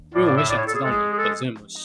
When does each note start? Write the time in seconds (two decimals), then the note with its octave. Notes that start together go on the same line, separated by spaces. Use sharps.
0.14 A2 D5
0.26 D5
0.37 E5
0.50 D5
0.58 C#5
0.67 A4
0.75 G#4
0.83 G#3 A4
0.91 G#4
1.13 G#4
1.18 A4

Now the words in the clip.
因为我会想知道你本身有没有